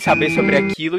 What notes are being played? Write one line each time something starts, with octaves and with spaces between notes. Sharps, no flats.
D7
E3 D#7
D7
G3 C7
C#7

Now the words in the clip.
saber sobre aquilo